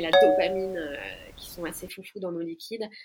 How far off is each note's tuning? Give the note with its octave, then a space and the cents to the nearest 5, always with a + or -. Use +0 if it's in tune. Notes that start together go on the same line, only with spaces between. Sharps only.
C#5 +20 F#5 +0